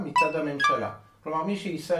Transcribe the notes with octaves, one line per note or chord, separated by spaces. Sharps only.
B5 E7
D6 G#6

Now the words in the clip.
מצד הממשלה. כלומר, מי שייסע